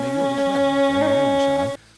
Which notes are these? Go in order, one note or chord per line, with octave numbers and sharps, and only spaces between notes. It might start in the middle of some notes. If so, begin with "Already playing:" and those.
Already playing: C#4
D#4
C#4
C#4